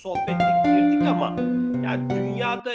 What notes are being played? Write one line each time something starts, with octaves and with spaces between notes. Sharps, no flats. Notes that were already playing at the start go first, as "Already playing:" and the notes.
G5
F3
F5
D4 F5
F3
B3
C3
G3 F#5